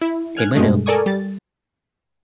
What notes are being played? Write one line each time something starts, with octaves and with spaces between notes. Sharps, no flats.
E4
G#5 F6 F#6 G#6
G2 B2 G#3 A3
A4 A#4 D5 G#5 C#6 D#6
G3 A6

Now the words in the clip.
thì mới được.